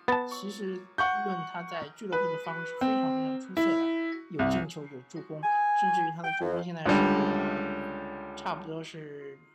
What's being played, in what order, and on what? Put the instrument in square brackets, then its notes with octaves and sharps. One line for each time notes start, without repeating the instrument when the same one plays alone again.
[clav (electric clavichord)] B3 A5 [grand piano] A6
[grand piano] F#5 C#6 G6
B4
C4
E4
C2
[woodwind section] G#5
G5
F2
[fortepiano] C#2 D3 G3